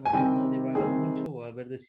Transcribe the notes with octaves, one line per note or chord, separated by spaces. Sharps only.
G#5
C3 D#3 G3 C4 G5
C3 D#3 G3 C4 G#4